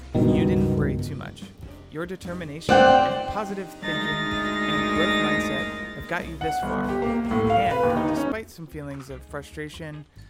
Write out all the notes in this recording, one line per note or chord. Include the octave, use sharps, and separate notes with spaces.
C#2 G2 B2 D#3
C4 D5 F#5 G5
D2 G#3 D#4 A#4 A6 A#6
F#5
G1
G4
A#3
A2
F5
B4
D#2
D#4
C#4